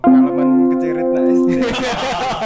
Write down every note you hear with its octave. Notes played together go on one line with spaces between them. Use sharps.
C4 F4